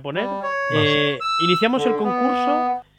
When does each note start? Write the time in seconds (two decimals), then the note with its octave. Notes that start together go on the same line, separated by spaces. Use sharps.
0.15 G3
0.43 C#5
0.85 C#5
1.21 E6
1.77 D3
2.04 B3